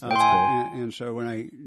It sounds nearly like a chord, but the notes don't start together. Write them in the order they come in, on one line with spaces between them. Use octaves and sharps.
G5 C6 G#5